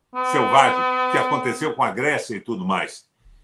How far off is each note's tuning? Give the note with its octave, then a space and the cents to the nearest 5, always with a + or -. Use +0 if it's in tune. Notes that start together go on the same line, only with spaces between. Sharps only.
B3 +45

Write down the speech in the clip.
selvagem, que aconteceu com a Grécia e tudo mais.